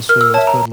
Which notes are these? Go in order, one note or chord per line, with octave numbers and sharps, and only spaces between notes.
A#4 F6
E6
C#5 E5 A5
A#5